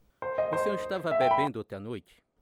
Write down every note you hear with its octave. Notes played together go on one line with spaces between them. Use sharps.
C5
D#5
C5
E5
G5
B5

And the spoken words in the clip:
O senhor estava bebendo ontem à noite?